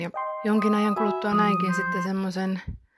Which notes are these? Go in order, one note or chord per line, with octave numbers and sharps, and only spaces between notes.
D#5 G5 C6
D#6
F#4 E5 G#5 B5
F3 F#3 D#6
C5